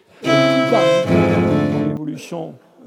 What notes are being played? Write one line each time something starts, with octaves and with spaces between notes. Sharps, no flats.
C#3 C4 E4
E4 C5
F2 G#2 E3
D3 A3